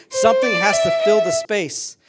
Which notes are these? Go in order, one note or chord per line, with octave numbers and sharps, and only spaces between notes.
C5
D5
E5
E5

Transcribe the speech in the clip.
something has to fill the space.